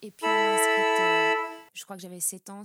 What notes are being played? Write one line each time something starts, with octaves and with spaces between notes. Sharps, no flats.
E4 A4 B5 E6